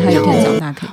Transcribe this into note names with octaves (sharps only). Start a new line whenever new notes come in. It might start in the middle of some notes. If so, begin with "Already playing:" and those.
Already playing: G#2 B4
F3 A3 C#4 E4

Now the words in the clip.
他有一天长大可以。